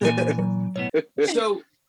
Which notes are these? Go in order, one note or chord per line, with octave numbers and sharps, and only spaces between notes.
A#2 E3 A#3 G#5
F#3
B1 A2 B3 C#5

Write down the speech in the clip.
so,